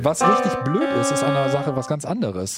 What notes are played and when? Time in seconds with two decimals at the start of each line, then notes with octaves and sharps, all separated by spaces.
0.21 B3 C4 D5
0.81 C#4